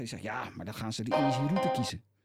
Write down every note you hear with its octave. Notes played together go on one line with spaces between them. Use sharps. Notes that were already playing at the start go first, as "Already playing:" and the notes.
C4 D#4 D5 D#5
C4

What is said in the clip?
Die zeggen, ja, maar dan gaan ze de easy route kiezen.